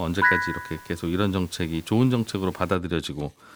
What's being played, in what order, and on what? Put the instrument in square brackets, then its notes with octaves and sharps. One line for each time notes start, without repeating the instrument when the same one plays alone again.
[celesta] B5 F#6 G#6 A#6 B6